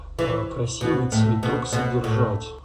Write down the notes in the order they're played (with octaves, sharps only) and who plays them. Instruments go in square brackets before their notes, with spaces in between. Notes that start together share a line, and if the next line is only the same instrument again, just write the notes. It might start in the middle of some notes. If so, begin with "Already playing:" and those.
[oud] E3
B2
A2
B2
B2
A2